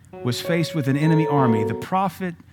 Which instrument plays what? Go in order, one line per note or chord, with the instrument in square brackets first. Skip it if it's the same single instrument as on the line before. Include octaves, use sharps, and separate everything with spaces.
[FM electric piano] F#3
[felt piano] C#5
[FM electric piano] E3 [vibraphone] A4 A#5
[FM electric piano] B2 F#3 A#3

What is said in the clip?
was faced with an enemy army, the prophet,